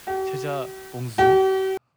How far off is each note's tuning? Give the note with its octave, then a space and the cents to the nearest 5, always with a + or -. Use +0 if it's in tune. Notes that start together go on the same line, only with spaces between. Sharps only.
G4 -45
G4 -45